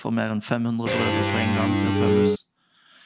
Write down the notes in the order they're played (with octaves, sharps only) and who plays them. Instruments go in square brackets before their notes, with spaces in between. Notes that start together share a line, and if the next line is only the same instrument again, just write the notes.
[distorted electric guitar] G2 D4 [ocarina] C5
[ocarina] E4
G#4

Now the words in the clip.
for mer enn 500 brødre på en gang, sier Paulus.